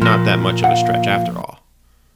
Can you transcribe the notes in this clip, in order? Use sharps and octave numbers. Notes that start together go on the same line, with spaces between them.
A#2 F3 A#3
F5 F#5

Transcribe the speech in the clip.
not that much of a stretch after all.